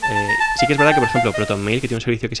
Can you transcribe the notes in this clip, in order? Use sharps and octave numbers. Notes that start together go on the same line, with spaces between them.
A5
A5
A#5
A5
F5
A5
G5
A5
F5
D#5